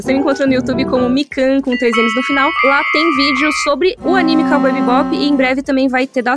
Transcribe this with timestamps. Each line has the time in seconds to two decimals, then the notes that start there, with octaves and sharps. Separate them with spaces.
0.04 D#2 B3 C4 F#4 C#7
0.17 G4 A#4 G5 G#5
0.31 F#6
0.47 D#2 B2
0.73 D#1 C2 F#3 E4
0.95 A#1 C#5 D6 G6
1.72 B6 F7
1.93 C#6 E6 C#7 F#7 G7
2.39 E6
2.56 D6 D#6 C7 D7
3.37 C#6 C#7 D7
4.01 F#3 C4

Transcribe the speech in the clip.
Você me encontra no YouTube como Mikan, com três N's no final. Lá tem vídeo sobre o anime Cowboy Bebop e em breve também vai ter da